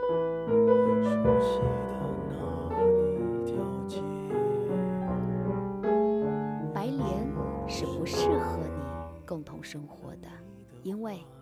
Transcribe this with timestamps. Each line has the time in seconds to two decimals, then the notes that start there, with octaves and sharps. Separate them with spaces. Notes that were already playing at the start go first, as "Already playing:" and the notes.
Already playing: B4
0.09 E3
0.47 A2 A#4
0.67 B4
0.85 A2 B4
1.05 D5
1.24 C2 B4
1.62 C2
2.01 F#1
2.39 E2
2.70 A4
2.77 F#3 A#4
3.16 A#2
3.54 G3
3.92 G3
4.30 B2 G#4
4.69 F#3
5.07 B1
5.45 G3
5.83 A3 G#4
6.22 D3
6.60 D#3
6.99 C#2
7.36 F#1
7.75 F2
8.13 E2 G#4
8.32 A4